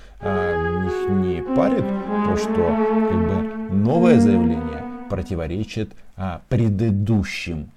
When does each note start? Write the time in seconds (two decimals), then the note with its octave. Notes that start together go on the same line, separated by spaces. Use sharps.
0.23 G#4
0.85 F#4
1.46 C4
1.78 G3
2.08 G#3
2.39 A3
3.93 A#3
4.54 B3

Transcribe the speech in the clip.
э, их не парит то, что как бы новое заявление противоречит а, предыдущим.